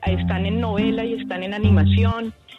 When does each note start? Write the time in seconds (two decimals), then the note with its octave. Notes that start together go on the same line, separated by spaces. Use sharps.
0.07 F2
0.78 G#3 A3 C4
1.63 F#2 G3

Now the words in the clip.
Están en novela y están en animación,